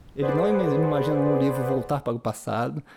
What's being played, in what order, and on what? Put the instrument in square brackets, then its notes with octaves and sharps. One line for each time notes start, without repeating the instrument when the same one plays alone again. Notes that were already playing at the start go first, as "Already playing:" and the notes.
[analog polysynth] G#4 B4 C5 D5 F#5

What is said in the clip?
Ele não ima- imagina no livro voltar para o passado.